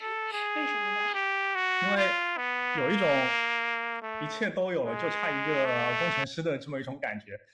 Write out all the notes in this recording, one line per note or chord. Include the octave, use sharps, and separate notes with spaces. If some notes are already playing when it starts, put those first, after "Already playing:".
Already playing: A4
G#4
G4
F#4
F4
B3
A#3
A3
G#3
A3